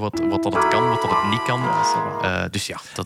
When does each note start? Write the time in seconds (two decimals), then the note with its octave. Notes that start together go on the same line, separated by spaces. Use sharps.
0.13 E4
0.54 D#4 E4 F#4 A4 B5 D6 F6
1.08 A5 C6 D6
1.61 G#3 A#3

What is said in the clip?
Wat, wat dat het kan, wat dat het niet kan. Eh, dus ja, dat...